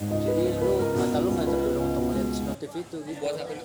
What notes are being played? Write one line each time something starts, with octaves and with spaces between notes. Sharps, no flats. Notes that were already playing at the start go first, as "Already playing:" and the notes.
Already playing: G#2
C#2 D#5
B3 B4
C#2 B4
C#2 B4
C#2 A#4
B2
C#2
C#2
C#2 B4
B3
C#2
B2
G#3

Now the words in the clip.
jadi lu mata lu nggak terdorong untuk ngeliat si notif itu gitu Buat HP lu